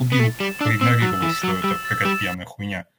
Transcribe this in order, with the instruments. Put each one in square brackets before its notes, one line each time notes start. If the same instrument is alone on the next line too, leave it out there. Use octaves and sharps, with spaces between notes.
[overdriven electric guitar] B3
[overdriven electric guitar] A3 [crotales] A6
[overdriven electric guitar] G3 [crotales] E7
[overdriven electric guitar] D4 [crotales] E6
[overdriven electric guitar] C4 [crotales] E6
[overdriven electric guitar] F#3 [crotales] A6
[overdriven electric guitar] E3 [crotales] E7
[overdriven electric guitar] F#3 [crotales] E6
[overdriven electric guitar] G3 [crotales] E6
[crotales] A6
[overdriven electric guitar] G3 [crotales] E7